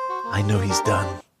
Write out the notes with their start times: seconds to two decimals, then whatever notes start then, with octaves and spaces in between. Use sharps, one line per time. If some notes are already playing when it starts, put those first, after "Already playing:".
Already playing: C5
0.09 F#4
0.24 A#3
0.38 D4 G4
0.54 A#3 A#4
0.69 D4 G4 A#4
0.84 A3 C5
0.98 D4 G4 D5